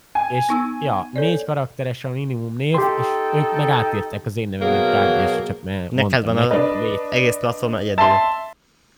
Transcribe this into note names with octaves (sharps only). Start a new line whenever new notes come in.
G#5
B3 D#4 E6
A4 C#5 D5
D#4 G4 A4 G5 C6
B2 F#3 A#3 G#4 A#4
D4 B4 D#5
E5 A5 C6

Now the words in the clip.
és ja, négy karakteres a minimum név, és ők meg átírták az én nevemet KDS-re, csak mert Neked van a- nekik, hogy légy Egész platformon egyedül.